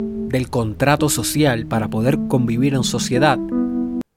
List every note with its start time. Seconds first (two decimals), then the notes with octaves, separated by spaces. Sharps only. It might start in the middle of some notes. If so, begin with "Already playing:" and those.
Already playing: C2 A3 G4
0.27 E2
0.64 E2
0.99 D#4
1.36 D#3
1.72 A3
2.08 A3
2.43 D#3
2.79 G3
3.16 E4
3.52 B3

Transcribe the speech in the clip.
del contrato social para poder convivir en sociedad,